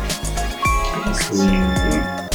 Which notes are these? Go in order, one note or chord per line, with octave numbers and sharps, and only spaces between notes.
F3 E4 G#4 C#6 D7
F#2 C#4 A6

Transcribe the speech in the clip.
そういう、うん